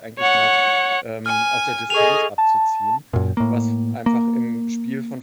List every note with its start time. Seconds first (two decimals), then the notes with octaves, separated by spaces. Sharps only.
0.19 C#5 F#5
1.26 G#5 F6
1.90 G#4 A4 D#5 G#5 C#6 F7
2.38 A5
3.13 F#2 A#2
3.37 A2 A#3
4.06 A#3